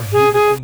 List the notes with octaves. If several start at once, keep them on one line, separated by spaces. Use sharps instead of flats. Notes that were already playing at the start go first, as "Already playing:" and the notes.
G#4
G#4